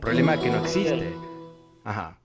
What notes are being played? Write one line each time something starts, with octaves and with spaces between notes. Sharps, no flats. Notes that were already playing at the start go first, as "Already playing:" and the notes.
E2 E3 C#4 E4
C#4
E4
F#2 E3 F#4
A4
B4
E3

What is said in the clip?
problema que no existe. Ajá.